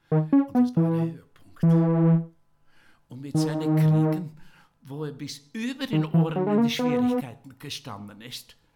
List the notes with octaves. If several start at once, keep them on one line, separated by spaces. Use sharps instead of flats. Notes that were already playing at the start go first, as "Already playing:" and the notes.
D#3
C#4
B3
E3
E3
D#3
D#3
E3
F#3
G#3
A#3
B3